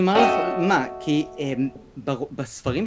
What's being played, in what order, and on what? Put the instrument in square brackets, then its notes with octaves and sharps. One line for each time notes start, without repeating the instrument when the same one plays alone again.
[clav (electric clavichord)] A3 F#4 D#5 [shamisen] C#4 G5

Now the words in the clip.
אומר לך מה, כי um, בספרים